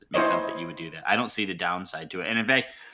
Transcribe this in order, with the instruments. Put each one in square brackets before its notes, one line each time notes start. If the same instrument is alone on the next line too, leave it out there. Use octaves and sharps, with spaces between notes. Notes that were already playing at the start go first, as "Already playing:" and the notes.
[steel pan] E4 C5 C#5 D#5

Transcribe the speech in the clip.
It makes sense that you would do that. I don't see the downside to it. And in fact,